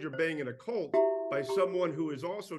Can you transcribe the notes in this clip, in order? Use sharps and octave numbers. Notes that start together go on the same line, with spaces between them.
C5
E4 F#4 G4 E5 A#5 C6
G4 A#5 C6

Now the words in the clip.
you're being in a cult by someone who is also